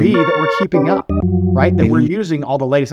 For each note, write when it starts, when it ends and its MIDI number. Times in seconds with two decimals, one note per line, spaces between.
0.14 0.63 70
0.14 0.63 73
0.14 0.63 85
0.14 0.63 89
0.14 0.63 93
0.74 1.00 61
0.74 1.00 67
0.74 1.00 71
0.74 1.00 74
1.10 1.20 40
1.10 1.20 55
1.10 1.20 62
1.10 1.20 75
1.22 1.87 42
1.22 1.87 53
1.22 1.87 54